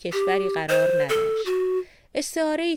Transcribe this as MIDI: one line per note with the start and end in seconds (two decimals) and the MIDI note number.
0.13 0.57 67
0.69 1.03 72
1.09 1.42 69
1.46 1.79 66